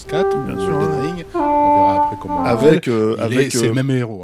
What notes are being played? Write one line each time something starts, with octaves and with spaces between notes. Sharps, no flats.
G4
G4
F4
D4
D4
C4
A3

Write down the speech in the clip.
4 Bien ou sûr, Elden ouais. Ring. On verra après comment on avec, euh, avec c'est euh, le même héros.